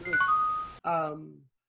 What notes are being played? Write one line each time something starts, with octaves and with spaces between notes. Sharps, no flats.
C7
F#6
C#6
D#6